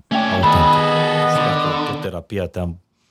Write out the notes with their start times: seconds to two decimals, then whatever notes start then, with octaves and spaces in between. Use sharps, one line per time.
0.12 A3 C#4 D4 E5 G5
0.43 D#3 B3 G#4 A4 D#5 B5
1.36 D3